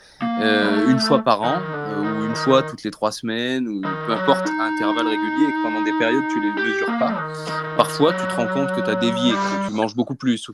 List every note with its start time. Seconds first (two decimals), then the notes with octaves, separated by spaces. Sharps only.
0.22 A#3
0.62 G3
0.69 A3
1.44 D#3
1.73 D3
2.04 D#3
2.34 D#3
3.85 D#3
4.16 F#3
4.45 D#4
6.57 G4
6.88 A#3
7.18 D#3
7.48 D#3
7.77 D#3
8.07 F#3
9.29 G3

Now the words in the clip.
euh, une fois par an euh, ou une fois toutes les trois semaines, ou peu importe, à intervalles réguliers, et que pendant des périodes, tu ne les mesures pas, parfois, tu te rends compte que tu as dévié, que tu manges beaucoup plus ou